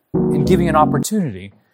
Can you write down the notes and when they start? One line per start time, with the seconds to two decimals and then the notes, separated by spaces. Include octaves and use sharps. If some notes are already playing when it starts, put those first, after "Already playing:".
0.14 D#3 F#3 A#3
0.46 C#2
0.79 C#3 F#3 A#3